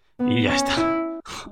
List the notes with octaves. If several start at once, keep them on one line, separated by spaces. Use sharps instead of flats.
B3
C#4
E4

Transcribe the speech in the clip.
Y ya está.